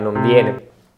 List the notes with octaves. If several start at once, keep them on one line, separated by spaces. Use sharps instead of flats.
C3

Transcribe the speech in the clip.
non viene